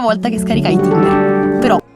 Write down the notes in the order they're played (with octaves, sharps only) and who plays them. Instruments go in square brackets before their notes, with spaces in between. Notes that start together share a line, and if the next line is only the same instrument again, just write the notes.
[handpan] F#3
A3
F#3
D3
G3 F#4
G4
D4
A4
G3 G4
D4
G3
D4
A#3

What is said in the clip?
volta che scaricai Tinder. Però